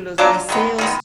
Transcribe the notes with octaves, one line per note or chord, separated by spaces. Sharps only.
F#3 A#3 D4 F4
D#3 G#3 B3
D#3 G#3 B3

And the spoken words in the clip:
los deseos